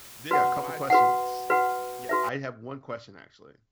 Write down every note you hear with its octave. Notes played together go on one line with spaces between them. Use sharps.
F#4 B4 F#5
F#4 B4 F#5
F#4 B4 F#5
F#4 B4 E5